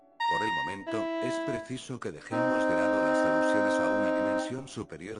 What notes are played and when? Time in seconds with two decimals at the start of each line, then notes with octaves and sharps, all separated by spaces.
0.20 A#5
0.87 E4
2.31 C4 D#4